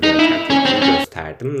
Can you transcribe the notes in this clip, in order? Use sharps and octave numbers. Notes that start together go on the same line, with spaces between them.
D#4
E4
C#4
C4
C#4